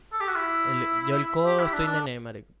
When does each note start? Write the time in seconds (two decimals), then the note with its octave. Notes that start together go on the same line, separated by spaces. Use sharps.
0.13 A4
0.20 G4
0.28 F#4
0.36 E4
1.45 G4
1.59 E4
1.73 D4
1.86 D4